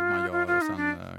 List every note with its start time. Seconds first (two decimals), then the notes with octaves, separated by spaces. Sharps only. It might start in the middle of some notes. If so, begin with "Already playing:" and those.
Already playing: F4
0.31 F4
0.46 F4
0.61 D#4
0.76 D4